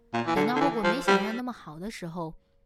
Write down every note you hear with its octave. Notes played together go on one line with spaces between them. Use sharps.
A#2
E3
D3
D3
E3
F3
G3